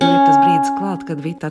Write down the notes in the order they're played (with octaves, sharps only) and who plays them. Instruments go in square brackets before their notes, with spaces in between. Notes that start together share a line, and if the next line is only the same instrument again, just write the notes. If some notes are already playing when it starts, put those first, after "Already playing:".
[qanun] C#4